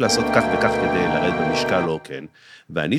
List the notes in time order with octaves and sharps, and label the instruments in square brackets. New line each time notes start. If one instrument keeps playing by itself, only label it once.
[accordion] D2 B2 A3 A#3 G5